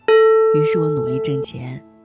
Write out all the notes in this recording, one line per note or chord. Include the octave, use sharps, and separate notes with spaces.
A4